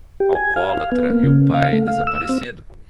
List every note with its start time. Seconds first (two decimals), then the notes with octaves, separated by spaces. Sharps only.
0.20 G4
0.35 G#5
0.56 F5
0.69 F5
0.92 B3
1.10 A#3
1.24 C#3
1.54 F5
1.73 A3
1.88 F5
2.07 E6
2.29 C4